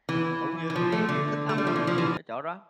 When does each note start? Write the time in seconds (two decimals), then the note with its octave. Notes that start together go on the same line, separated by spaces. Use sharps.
0.09 E3
0.70 E3
0.76 F3
0.92 A3
1.09 D3
1.49 A3
1.58 G3
1.67 F3
1.76 E3
1.87 F3
1.98 E3